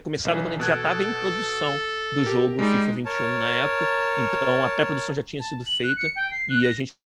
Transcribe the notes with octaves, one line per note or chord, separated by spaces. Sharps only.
B1 E3
B2 A4 F#6 G#6
G4 A#4
G3 G#3 D#4
A#4 C#5 A5
A5
F#7
F#6
C#7
G5
C7
F#6
A#6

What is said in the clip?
começado quando a gente já estava em produção do jogo FIFA 21 na época, então a pré-produção já tinha sido feita e a gente